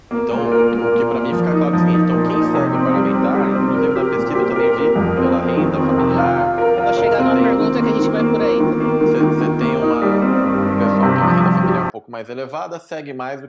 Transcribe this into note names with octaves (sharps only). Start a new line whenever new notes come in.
A#3
A#2
A#4
A#2
A#2
A#3
F3
D#4
F3
D#4
A#2
D#4
C3
C4
G3
C4
G3
C4
A#4
G4
A#2
G4
A#4
A#4
F2
C4
C4
D#3
C4
C3
F4
F4
A#4
F4
A#4
C4
A#3
D#3
A#3
D#3
A#3
A#3
D#3
A#3
D#3
D#3
D#3
A#3
D#4
G3
C4
G2
G2
G2
C3
F3
C3
G4